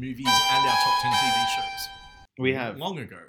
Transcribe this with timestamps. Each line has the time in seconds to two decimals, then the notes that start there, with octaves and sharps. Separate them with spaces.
0.25 G5 B5
0.67 G#5
1.11 G5